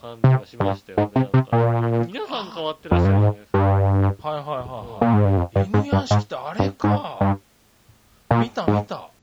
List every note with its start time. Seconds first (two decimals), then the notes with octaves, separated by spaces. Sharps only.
0.24 C3
0.60 G2
0.97 G#2
1.16 C3
1.34 C3
1.52 A#2
2.91 F2
3.05 G2
3.17 G#2
3.54 G2
5.01 A#2
5.13 G#2
5.25 G2
5.37 F2
5.56 G2
5.74 G#2
5.92 G2
6.11 G#2
6.59 G2
6.84 G#2
7.21 G2
8.31 A#2
8.68 G#2